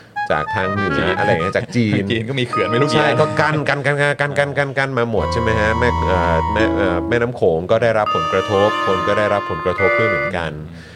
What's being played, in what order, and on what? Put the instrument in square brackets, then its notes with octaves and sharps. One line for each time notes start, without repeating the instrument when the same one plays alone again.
[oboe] G#5
D#6
A5
D#5
G4
C#4
E4
G#5
D#6
[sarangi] D#3 [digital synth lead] D#6
[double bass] E2 [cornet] C5 [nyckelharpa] B5 C#6
[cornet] A#5
[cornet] C#4 [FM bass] E4
[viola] D#4 D5 [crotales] D#6
[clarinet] F4
[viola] F4 [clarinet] B4 [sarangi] D5 [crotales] C7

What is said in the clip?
จากทางเหนืออะไรอย่เงี้ยจากจีนจีนก็มีเขื่อนไม่รู้กี่ใช่ก็กันกันกันกันกันกันกันมาหมดใช่ไหมฮะแม่แม่แม่น้ำโขงก็ได้รับผลกระทบ คนก็ได้รับผลกระทบด้วยเหมือนกัน